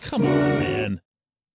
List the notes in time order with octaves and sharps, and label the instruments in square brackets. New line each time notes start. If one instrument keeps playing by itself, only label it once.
[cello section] E2 F#4 [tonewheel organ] C#3 A#4 [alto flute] D4